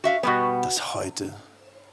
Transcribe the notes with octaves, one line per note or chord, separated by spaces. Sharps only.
F#4 E5 F5
B2 G3 B3 F#4 B4